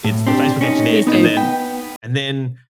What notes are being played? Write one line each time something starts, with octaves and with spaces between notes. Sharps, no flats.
A2
C4 D4 G4
C#4 D#4
B3 D#4
B3 G5